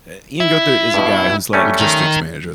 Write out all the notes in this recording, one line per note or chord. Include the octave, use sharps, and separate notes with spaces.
E4
G2 B2
G3 A3 C#4
D#3